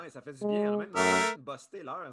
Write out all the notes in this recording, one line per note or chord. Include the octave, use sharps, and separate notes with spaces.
G#3
F#2 A3 A#4 E5